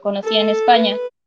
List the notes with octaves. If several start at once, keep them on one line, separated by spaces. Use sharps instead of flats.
A4
B4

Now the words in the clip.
conocía en España.